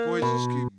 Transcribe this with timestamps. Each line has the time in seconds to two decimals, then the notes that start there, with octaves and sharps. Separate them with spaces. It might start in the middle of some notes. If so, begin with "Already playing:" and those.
Already playing: A#3
0.22 B2